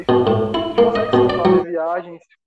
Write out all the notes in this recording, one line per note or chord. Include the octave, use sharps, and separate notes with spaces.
B2
A2
E4
A#3
D#5
B2
D5
F#3